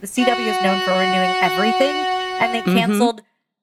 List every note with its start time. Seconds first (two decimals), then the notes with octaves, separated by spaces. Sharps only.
0.17 F#4 F#5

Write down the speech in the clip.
The CW is known for renewing everything, and they canceled mm-hmm.